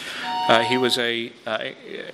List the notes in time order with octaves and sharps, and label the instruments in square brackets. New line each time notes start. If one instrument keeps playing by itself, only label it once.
[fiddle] F#5 A#5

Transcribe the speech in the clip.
Uh, he was a, uh,